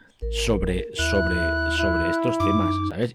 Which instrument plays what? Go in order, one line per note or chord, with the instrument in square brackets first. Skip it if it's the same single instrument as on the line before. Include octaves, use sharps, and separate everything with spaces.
[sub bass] A1 [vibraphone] A#4
[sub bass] D#2 [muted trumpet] E4 [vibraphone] E5 [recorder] F#6
[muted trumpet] E4
[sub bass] F#2 [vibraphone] D#4 [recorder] D6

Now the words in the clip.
sobre, sobre, sobre estos temas, ¿sabes?